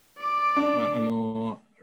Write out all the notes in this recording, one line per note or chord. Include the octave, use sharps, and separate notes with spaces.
D5 D6
D4